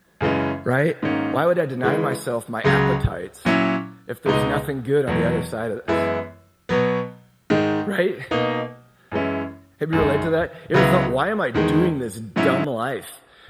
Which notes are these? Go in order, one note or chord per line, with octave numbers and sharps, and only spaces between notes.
F#2 C#3 E3 G#3 C#4
G#2 D#3 A#3 C#4
C#3 E3 G#3
C#2 C#3 F#3
A#2 F#3 C#4 E4
C#2 B2 G#3 D#4
E2 B2 F#3
F#2 E3 G#3 B3 E4
B2 F#3 B3
G#2 D#3 G#3
B2 A#3 D#4
F#2 E3 G#3 C#4 E4
F#2 D#3 G#3
C#2 C#3 F#3 B3 E4
E2 D#3 G#3
G#2 F#3 C#4 E4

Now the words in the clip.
Right? Why would I deny myself my appetites if there's nothing good on the other side of this? Right? Have you related to that? You ever thought, why am I doing this dumb life?